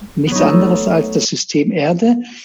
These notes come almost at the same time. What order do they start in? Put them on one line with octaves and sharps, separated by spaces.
B3 F#3 D#4 A3 A4